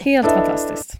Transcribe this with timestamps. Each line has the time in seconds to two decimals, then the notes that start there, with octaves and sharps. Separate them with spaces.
0.23 D4 E4 A4 B4 D#5 E5